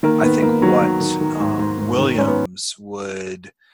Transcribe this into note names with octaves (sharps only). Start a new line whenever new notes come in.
D#3 A#3
D#3 B3
D#3 A#3
D#3 F#3
D#3
D#3
D#3
G#2
G#2
G#2
D#3
G#2 C#4
B3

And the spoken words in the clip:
I think what um, Williams would